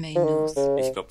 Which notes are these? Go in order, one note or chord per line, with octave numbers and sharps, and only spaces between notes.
F3
D#3
C#3
C3